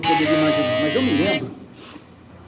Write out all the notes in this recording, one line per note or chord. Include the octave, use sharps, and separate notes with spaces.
F#3 A3 G#5
G2 D#5
C4 D#5